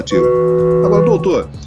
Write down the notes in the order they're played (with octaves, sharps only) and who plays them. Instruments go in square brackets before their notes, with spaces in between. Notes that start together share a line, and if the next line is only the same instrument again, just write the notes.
[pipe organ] E3 F#4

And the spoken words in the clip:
ativo. Agora, doutor,